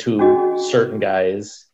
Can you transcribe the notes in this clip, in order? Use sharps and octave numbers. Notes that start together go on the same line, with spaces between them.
C#4 D4 F#4 G#4 D#5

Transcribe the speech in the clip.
to certain guys,